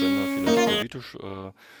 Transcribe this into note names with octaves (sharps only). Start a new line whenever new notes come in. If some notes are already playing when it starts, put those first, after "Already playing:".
Already playing: C#4
A#3 D#4
F4
G#3